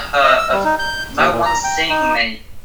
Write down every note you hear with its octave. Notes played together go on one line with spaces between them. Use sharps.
D#5
E6
G3
D#4
G6
D#2
A#2
A#5
G5
D#4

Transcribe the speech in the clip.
hurt of no one seeing me,